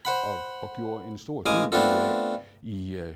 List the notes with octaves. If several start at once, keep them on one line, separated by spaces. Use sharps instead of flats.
C5 F#5 B5
A1 G#3 F5 G#5 D6 D#6
A3 B3 C4 D4 F4 A4